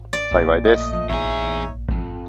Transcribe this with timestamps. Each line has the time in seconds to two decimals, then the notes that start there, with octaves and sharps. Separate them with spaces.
0.13 D5
0.66 A3 D#5
1.10 E2 D#4 G#4 C#5 E5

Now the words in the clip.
幸いです。